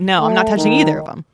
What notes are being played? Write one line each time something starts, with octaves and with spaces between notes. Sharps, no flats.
A3
D#3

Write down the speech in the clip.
No, I'm not touching either of them.